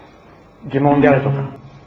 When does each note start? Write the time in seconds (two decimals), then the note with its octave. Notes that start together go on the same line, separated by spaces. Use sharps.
0.92 C#4
1.02 C4
1.12 C#3